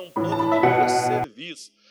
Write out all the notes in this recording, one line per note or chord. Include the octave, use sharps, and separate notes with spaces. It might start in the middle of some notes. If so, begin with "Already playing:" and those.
A2 E3 B5
A5
B5
E5
B2 F#5